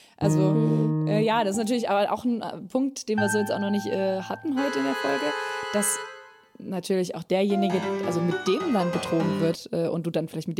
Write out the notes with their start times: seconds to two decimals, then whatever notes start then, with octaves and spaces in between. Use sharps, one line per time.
0.22 D#3
1.54 G5
3.18 A2 G5 A5 G6
4.57 G#4 A4 C5 G#5 B5 F#6
7.50 F4
7.70 G#1
7.82 G3
8.03 A#2
8.31 F#4
8.46 D#6
8.60 B1
8.80 C5
8.93 B1
9.05 C5
9.20 G2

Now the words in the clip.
Also mhm. äh, ja, das ist natürlich aber auch ein äh, Punkt, den wir so jetzt auch noch nicht äh, hatten heute in der Folge, dass natürlich auch derjenige, also mit dem dann betrogen wird äh, und du dann vielleicht mit